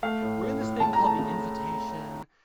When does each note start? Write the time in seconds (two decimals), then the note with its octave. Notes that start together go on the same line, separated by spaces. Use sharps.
0.03 A3 F5
0.22 A2
0.41 A2
0.61 A2
0.80 C#3 A5
0.93 A#5
0.99 A3
1.06 A5
1.19 C#3